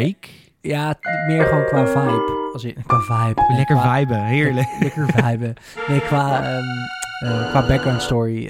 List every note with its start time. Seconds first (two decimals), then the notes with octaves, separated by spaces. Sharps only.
1.03 D#5 F5 F#6 C7
1.39 F#4 G4 A#4 C5 C#5 D#5
1.75 C4 A#4 C#5
2.05 D#4 G4 A#4 B5
2.90 D6
3.38 G#5
5.76 A#3 A4 A#4 F5
6.28 C#3 E3 F#3 G3 A3 D4
6.42 F#5 F6
7.24 E2 A#2 D3 B3 F6 F#6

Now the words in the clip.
Drake. Ja, meer gewoon qua vibe. Als je, qua vibe. Nee, Lekker qua- viben, heerlijk. Lekker vibe. Nee, qua, eh, qua background story.